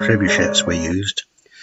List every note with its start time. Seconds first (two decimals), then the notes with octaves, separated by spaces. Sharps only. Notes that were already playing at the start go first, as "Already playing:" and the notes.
Already playing: G#2 C#5
0.27 G#3 D5
0.38 C#5
0.48 D5
0.67 C#5